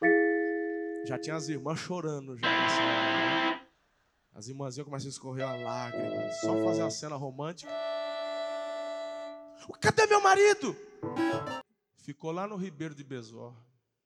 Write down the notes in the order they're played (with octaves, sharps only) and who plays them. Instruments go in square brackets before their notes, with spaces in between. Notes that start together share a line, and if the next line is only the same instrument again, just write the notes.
[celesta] E4 G#4 F5 A6 B6 C#7
[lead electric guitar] C4 E4
[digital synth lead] E5
[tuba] G#1
A2
[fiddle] D4 E5
[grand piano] D3 B3
[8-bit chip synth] C#4 E4 G#6 [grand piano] G5
[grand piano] D3 E6
[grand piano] C4 [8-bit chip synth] D5 A#5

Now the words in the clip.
Já tinha as irmãs chorando já nessa hora, né? As irmãzinhas começam a escorrer a lágrima. Só fazer uma cena romântica. Cadê meu marido? Ficou lá no Ribeiro de Besor.